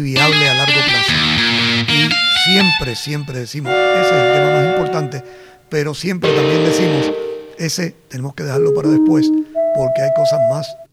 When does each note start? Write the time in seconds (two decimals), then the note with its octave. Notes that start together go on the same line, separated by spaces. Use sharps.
0.17 D4
0.33 G#4
0.46 G#5
0.68 D4
0.89 G4
1.09 D#2
1.38 A#2
1.59 A#2
1.89 A#3
2.12 F5
2.37 F#5
2.61 A5
3.67 F#4 D5 F5
6.24 G3 D#4 G4 A4 A#4
8.53 G#4
8.84 D#4
9.55 E5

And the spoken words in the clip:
viable a largo plazo. Y siempre, siempre decimos, ese es el tema más importante, pero siempre también decimos, ese tenemos que dejarlo para después, porque hay cosas más